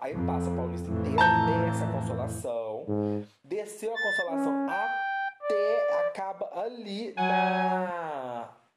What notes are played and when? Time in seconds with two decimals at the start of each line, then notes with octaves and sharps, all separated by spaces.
0.13 F2
0.85 F2 A2 E3
1.18 A5 A#5 G6
2.88 G#2
3.95 A6
4.29 C#4
4.69 G5
5.42 D5
7.18 F#3 F#5 G#5